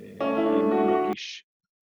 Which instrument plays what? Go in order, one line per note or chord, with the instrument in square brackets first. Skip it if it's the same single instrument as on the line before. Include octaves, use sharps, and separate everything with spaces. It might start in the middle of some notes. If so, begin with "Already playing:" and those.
[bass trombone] A3 [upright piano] C#4
[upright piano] E4
D4
F#4
F#4